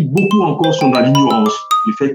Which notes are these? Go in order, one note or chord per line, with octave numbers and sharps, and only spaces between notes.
E7
C6
C5
G5
D#5
B5
E6
D6
D#6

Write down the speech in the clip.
beaucoup encore, sont dans l'ignorance du fait